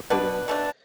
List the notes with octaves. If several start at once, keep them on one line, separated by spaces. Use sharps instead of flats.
B2 B3 D4 B4
B2 A3 D4